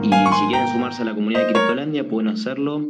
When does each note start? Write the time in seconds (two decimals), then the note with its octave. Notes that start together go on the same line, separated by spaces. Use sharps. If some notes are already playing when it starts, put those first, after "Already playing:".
Already playing: G#2 D#3 A#3
0.12 F5 G#5
0.26 C#6
0.32 G#5 C6
0.53 G5 A#5
1.35 C5 D#5
1.55 A#4 C#5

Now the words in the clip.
Y si quieren sumarse a la comunidad de Criptolandia, pueden hacerlo.